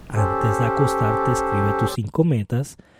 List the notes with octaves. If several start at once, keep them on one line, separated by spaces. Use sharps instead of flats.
C#4 G4 A4 C5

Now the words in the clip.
Antes de acostarte escribe tus cinco metas